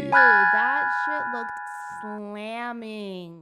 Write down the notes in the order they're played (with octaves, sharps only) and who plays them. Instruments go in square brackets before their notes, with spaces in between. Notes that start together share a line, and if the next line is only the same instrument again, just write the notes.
[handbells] G#5 B5 F6 F#6 G#6 A6